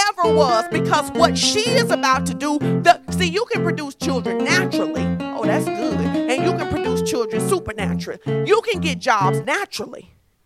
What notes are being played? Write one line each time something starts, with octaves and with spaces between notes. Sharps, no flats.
F2 A4
F4
C3 F3 A3
C#4
A#3
F2 C4
C4
C3 F3 A3 A#3
C4
F2
C3 F3 A3
F2
C3 F3 A3
F2 C4
A#3
C4
C3 F#3 A3 C#4
D#4
F2 C4
C#4
C3 F#3 A3 D#4
F4
D#4
F2 C#4
C#4
D#4
C3 F#3 A3 F4
F#4
F#4
F2 A4
C3 F#3 A3
F2
C#3 A3
F2
C#3 A3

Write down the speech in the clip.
ever was, because what she is about to do, the see, you can produce children naturally. Oh, that's good. And you can produce children supernaturally. You can get jobs naturally